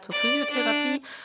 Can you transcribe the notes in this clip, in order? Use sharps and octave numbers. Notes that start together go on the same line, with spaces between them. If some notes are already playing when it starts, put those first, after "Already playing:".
D5
D4